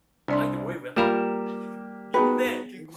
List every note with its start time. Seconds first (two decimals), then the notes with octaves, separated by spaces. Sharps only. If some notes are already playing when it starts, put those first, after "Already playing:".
0.28 C2 D4 D5 C6
0.96 G3 A#3 F4 G4 A#4 F5 B5 E7
2.14 B3 D#4 F#4 G#4 B4 G5